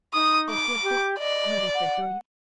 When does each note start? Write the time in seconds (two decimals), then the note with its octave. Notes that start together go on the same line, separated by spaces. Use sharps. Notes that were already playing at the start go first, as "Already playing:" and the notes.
0.14 D#4 D#6
0.50 D6
0.83 G4
1.18 D5 D#5
1.74 F#5